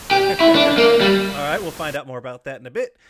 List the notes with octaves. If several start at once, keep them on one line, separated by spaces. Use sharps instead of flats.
G4
E4
D4
A#3
G3